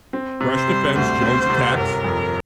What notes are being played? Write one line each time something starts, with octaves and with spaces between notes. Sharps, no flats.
C4
C3
C5
G3
D2 C5
C4
C3
G1 A#4
F2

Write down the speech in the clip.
Gresh defends, Jones attacks.